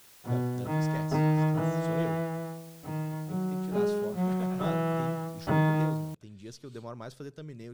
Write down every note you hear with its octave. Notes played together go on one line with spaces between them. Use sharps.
B2
D#3
D#3
E3
D#3
F#3
G#3
F#3
E3
D#3